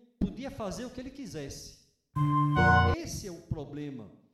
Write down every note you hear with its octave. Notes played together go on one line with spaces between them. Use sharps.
D3 C6
F2 A#2 A#4 F#5